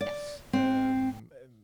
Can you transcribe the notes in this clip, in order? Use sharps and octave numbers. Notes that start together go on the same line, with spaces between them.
D5
C4